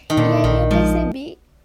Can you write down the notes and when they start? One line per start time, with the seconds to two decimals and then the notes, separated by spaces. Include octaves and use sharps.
0.10 D#3
0.17 A#2 D3
0.44 A#1 D#3
0.71 F3 G#3